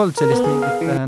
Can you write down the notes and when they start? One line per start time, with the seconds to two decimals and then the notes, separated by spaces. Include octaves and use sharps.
0.17 A#4
0.32 B3
0.44 G#4
0.62 F5
0.81 E3